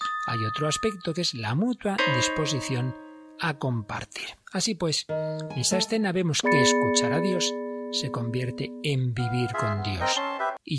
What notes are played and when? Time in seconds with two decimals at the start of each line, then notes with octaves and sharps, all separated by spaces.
0.01 D#6 A6
1.98 D#4 C5 C#5 B5
5.09 D#3
5.50 G#5
5.71 A3
6.43 B3 G#4 D5 B5 A6 C#7
9.18 B3 F5
9.54 F4 G#4 E5
9.77 B3
10.00 C4 A#4 D#5 G5
10.16 C#4 A5 C6
10.40 G4 B4 E5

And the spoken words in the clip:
hay otro aspecto que es la mutua disposición a compartir. Así pues, en esa escena vemos que escuchar a Dios se convierte en vivir con Dios y